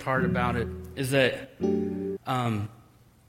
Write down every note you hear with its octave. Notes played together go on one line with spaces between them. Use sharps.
E2 B2 F#3
F#2 F#3 A3 D4 G4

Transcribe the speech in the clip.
part about it is that um,